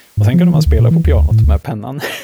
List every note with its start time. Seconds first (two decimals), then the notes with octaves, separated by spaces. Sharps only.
0.17 G#2
0.34 F3
0.54 D#3
0.66 D2
0.79 A#2
0.91 E3
1.04 D#2
1.18 D2
1.31 A2
1.44 D2